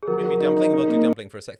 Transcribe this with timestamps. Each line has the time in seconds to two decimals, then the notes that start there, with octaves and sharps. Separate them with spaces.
0.03 G#4
0.07 F#3 A#4
0.24 F#3
0.40 D#4
0.57 D#4
0.74 D#4
0.89 A#3